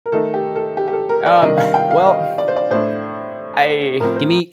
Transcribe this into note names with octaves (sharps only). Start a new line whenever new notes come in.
A#4
D#3 A3 D#4 A4
G4
A4
G4
G4
A4
A#4
D5
C3 D#3 G3 D4 D#5
F5
G5
F5
D#5
D5
C5
D5
A2 A3 D4 C5
A2 F3 C4 A#4
C5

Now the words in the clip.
Um, well, I give me.